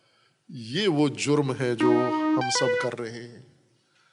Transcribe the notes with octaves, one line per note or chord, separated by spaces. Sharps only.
D#4
G5
B4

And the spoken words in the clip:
یہ وہ جرم ہے جو ہم سب کر رہے ہیں۔